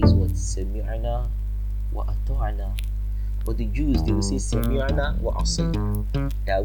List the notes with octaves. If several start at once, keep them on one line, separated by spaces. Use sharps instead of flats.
F2 A2 D4
D#2
G2
A#2
D#2
D1
A1
E3
G#2
C#3